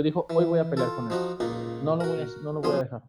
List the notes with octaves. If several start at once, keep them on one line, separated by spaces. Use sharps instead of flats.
E3
F4 A4
F3 D#4 F#4
C#2 A#2 D#4
F#4 A#4
B1 F3 G#4 C6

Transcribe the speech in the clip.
y dijo, hoy voy a pelear con esto. No lo voy, a, Sí. no lo voy a dejar.